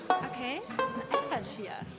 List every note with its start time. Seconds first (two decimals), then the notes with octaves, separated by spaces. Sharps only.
0.10 F#4
0.79 C5
1.14 C#5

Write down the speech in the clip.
Okay, ein Alpha-Tier.